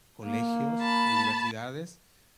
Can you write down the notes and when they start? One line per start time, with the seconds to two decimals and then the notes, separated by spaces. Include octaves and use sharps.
0.25 A#3
0.82 A5 B5